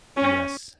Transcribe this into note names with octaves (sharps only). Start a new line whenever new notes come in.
C#4